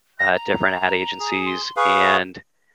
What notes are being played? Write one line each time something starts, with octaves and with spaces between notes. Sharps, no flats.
A#6
A#5
G#4
C6
G#4 B4 F5 C#6